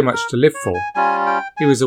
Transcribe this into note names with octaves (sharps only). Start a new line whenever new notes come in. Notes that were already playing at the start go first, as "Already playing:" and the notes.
A#4
C#5
G#5
G3 C#4 F4 G#5
G5
G#5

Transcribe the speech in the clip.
much to live for. He was a